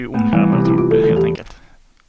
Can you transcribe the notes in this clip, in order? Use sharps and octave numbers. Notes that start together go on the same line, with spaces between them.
A3 B3
E3 G3
C3 E4
E4
E3
F4
A3 A4
A4
E2
G4